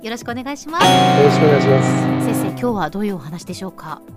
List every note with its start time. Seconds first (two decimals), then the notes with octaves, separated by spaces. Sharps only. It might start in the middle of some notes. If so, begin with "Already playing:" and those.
0.81 C3 D#3 F#3 C4 C#4 F#4 A#5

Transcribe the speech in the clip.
よろしくお願いします。よろしくお願いします。先生今日はどういうお話でしょうか？